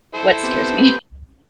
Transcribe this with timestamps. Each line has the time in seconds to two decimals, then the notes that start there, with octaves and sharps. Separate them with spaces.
0.14 E4 A4 C5
0.44 B3 C4 G4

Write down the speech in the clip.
what scares me.